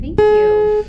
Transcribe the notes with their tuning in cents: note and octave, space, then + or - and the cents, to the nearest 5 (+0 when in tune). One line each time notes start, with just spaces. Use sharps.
G#4 +30